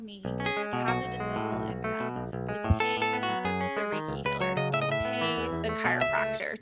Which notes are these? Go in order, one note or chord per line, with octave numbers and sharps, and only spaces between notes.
B1
C#4
G#4
G#3
B2
B1 F#4
B1
G#3
A2
B1
B1
A3
B2
B1
B1
G#3
A2
A2 A4
A2 A4
B3
F#4
F#3
F#2 G#4
C#4
G#3
D#3
C#2
C#2 B4
F#3 C#5
C#3 D#5
A2 E5
D#5
A2 E5
B3
E3
E2
E2
A3
B2
C#2 E5
A3